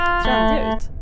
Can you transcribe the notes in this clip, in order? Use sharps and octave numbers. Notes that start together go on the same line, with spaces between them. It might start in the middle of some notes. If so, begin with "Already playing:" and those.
Already playing: F4
A3